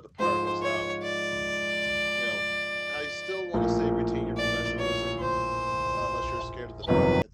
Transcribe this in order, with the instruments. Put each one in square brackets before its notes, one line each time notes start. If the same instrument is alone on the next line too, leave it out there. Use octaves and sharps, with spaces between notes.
[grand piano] G#2 F3 G#3 [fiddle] C5
[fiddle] C#5
D5
[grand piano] A#1 A2 F3 A#3
[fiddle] D5
C#5
C5
[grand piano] G1 F2 C3 D#3 F#3 [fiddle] B4